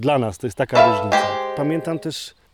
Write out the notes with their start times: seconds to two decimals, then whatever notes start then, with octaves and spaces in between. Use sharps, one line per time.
0.75 A4 B4 E5 F5
1.12 G#3 G4 C5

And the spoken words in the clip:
Dla nas to jest taka różnica. Pamiętam też,